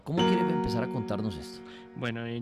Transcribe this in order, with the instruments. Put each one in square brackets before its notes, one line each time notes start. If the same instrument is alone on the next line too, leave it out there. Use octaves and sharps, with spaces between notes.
[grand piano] F#3 A#3 F#7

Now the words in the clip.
¿Cómo quiere empezar a contarnos esto? Bueno,